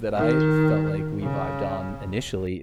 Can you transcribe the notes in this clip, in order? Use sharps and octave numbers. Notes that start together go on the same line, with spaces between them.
D#3
C#3